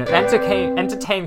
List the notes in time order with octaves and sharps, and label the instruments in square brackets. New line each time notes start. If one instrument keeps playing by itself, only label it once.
[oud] C4 B4 D5